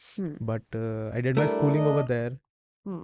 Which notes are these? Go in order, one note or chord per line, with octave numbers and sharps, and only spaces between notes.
G3 A3 D4 E4 A#4
D4 D#5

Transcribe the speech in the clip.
Hmm. But I did my schooling over there Hmm.